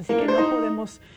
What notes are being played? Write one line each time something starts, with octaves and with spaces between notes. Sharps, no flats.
A#3
D4
C5
D#4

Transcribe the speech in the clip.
Así que no podemos